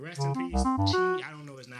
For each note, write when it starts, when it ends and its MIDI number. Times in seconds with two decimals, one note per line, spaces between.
0.16 0.34 49
0.35 0.46 60
0.52 0.63 36
0.64 0.74 60
0.78 0.93 43
0.93 1.17 66